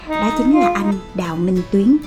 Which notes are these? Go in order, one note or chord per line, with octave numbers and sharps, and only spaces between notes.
D#4
F4
D#4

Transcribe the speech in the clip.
Đó chính là anh Đào Minh Tuyến.